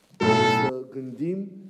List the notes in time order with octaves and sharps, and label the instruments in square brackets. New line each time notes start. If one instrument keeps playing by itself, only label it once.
[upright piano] B1 A2 F#3 [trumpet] A4